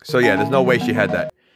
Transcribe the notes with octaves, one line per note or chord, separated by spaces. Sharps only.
D#3
C#4 E5 G#5
D#3 E5 G#5
F#3
D#3
B3
D#3
G#3 D#5 F#5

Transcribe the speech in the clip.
So yeah, there's no way she had that.